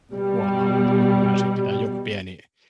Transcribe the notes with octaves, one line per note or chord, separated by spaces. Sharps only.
B2 G3